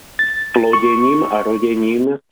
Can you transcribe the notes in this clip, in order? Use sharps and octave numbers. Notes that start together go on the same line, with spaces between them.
A6
C#6